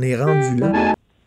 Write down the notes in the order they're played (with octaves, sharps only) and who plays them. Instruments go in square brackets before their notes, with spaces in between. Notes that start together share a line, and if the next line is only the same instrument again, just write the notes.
[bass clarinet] G4
[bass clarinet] G3 [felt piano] E4
[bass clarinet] E2 [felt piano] A3 D#4 F#4 [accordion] G#5 A5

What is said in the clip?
est rendu là.